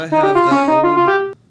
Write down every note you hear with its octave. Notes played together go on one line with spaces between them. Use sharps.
D#4
G4
F4
C#4
D#4
F4
F4
G4